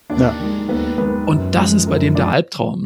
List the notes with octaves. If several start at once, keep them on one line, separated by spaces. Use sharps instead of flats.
D#2 D4 D5
D#3 G#3
D#2 B3 B4
D#3 G#3 B3 B4
F#2
F3 G#3
F#2 A#4
F3 G#3 D4 D5